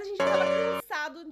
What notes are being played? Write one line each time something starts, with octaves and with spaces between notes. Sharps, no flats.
F#2 C#5
D5
C#5
D5